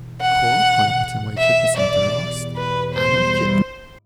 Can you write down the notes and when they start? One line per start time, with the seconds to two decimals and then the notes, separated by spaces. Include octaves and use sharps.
0.21 F#5
1.38 E5
1.77 D5
2.56 B4
2.95 C5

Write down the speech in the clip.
خب حالا متمایل شد به سمت راست. الانی که